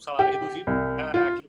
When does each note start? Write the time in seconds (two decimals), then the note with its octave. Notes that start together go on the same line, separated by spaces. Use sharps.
0.19 G4
0.67 C2
1.14 F4